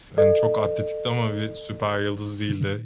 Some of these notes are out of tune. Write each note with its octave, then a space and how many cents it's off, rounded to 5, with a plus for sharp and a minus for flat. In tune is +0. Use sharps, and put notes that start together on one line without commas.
A4 +15 D#5 -40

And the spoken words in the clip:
Yani çok atletikti ama bir süper yıldız değildi.